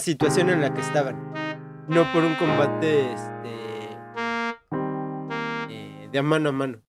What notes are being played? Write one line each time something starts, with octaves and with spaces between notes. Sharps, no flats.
C3 D#3 G#3
D#4
D#4
C4
A#2 G#3 D#4
A#3
D#3 G3 C4
A#3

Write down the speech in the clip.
situación en la que estaban. no por un combate este eh, de a mano a mano,